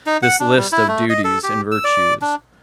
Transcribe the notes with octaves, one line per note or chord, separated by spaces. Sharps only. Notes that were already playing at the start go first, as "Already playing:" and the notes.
D#4
F#5
D4
G3
E4
A3
D#5
A4
G4
E6
D5
D4